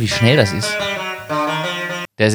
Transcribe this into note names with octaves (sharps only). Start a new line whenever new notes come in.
G3
G#3
G3
F#3
D3
D#3
F3
F3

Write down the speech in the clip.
wie schnell das ist? Das